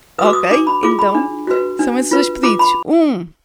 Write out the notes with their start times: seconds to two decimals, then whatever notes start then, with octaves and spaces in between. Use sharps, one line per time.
0.18 B4 D#6
0.23 F#4 D6
0.33 D#6
0.51 D4 D6
0.67 B5
0.83 F4 G#4 D6
0.99 B5
1.15 D4
1.47 F#4 B4
1.79 D4
2.11 F4 B4
2.43 F4 D6
2.59 B5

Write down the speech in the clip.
Ok? Então, são esses dois pedidos. Um,